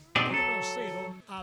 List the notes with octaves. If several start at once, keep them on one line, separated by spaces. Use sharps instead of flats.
B2 C4 D#4 G#4 D5
F#3 A4